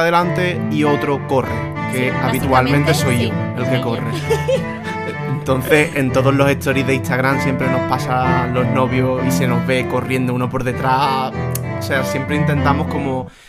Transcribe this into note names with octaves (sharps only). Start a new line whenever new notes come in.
G2 D3 E4
A2 E3 G4
G2 D3 F4
G2 D3
E2 D3 E4
A2 E3 D4
E2 C3 E3 D4
E2 B2 C4
F2 D3 D4
G2 E3 D4
A2 E3 D4
E2 C3 E3 E4
G2 D3
E2 D3 A4
A2 E3 B4
G2 E3 A4
G2 D3
E2 D3
G2 E3
E2 B2 G4
F2 E3
G2 E3 E4
G2 E3
F2 D3 D4
G2 E3 E4
G2 D3
E2 C3 E3 F4
A2 E3 D4
E2 B2 C4
F2 C3 E3 D4
F2 E3 E4
G2 D3 F4
F2 D3
G2 E3
E2 D3 G4
A2 E3 A4
E2 B2 G4
G2 D3 E4
G2 E3 D4
F2 D3
F2 C3 E3 C4
G2 E3 B3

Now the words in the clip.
adelante y otro corre, que Sí, habitualmente soy sí, yo el que corre. Entonces, en todos los stories de Instagram siempre nos pasan los novios y se nos ve corriendo uno por detrás. O sea, siempre intentamos como